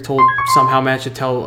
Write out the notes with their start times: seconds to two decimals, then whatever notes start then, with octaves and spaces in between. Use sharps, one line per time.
0.19 C6
0.28 G#6
0.38 C#6
0.48 C6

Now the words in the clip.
told somehow managed to tell